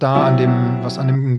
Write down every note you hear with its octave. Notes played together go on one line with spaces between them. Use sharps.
C3 F#3 E4
C3 F#3